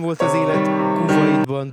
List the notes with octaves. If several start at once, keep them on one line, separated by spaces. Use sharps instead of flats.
C3 C#5
D#3 G3
C3
D#3 G3